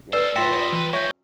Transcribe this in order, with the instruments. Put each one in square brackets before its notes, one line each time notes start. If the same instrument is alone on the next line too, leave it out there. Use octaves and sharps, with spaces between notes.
[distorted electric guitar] A4 C5 [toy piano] B4 E6 [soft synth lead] D5
[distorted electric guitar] F#3 [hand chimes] F4 C6 A6 [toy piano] E5 G5 [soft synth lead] B6
[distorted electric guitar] G3 D#5
[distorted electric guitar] C2 B4 [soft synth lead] E3
[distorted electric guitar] G#3 B5 [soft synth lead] C#5 [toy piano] E5 [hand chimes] C#6 G6